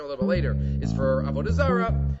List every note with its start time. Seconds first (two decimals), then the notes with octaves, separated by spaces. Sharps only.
0.21 G3
0.35 C#2
0.83 A1
1.02 D2
1.49 E2
1.68 F#3
1.88 C#2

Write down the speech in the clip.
little bit later, is for Avodah Zarah.